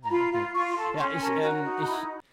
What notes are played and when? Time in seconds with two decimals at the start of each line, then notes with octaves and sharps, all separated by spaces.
0.04 A#5
0.10 F4 B5
0.32 F4
0.54 F4 C#6
0.69 C6
0.77 A4
0.83 C6
0.98 C#4 C6
1.16 G#5
1.20 A#4 A5
1.42 F#4 G#5
1.64 D#4
1.80 A#5
1.87 E4 B5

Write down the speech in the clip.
Ja, okay. ja. ja ich, ähm, ich